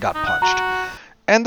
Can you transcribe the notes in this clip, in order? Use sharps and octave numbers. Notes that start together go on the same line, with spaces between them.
D#4
F#5
F#4 A#5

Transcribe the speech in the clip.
got punched. And